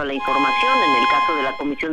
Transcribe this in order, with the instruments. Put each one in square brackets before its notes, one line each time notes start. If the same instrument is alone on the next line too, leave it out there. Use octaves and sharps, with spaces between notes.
[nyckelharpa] G#5 C6